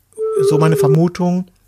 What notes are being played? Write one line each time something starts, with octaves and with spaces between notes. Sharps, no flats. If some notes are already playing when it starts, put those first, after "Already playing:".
A4
G4
G#4
G4